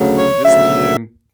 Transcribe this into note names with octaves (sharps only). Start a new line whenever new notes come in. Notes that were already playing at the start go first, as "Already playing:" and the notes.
Already playing: D2 C#3 F#3 A3
C#5
D2 C#3 F#3 E5